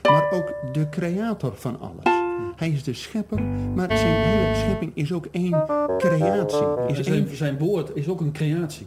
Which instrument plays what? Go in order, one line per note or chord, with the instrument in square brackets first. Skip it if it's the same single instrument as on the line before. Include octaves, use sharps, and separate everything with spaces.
[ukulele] D5 B5
F4 A5
[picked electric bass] G1 A#2 B3
[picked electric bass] G#1 A#3 [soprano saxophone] A3
[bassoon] D#4
D4
F#2
C5
G2
G#2
D3
B2